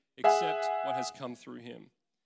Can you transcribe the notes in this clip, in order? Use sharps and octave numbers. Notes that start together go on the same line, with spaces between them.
G#4 E5 F#5 G#5